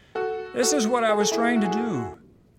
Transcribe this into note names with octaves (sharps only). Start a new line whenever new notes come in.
F#4 A4
F#4 A4
G#4
A4
E4 G#4
F#4
G#4
F#4
F#4